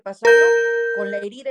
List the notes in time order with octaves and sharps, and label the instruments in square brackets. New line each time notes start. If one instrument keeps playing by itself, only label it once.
[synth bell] A#4 G6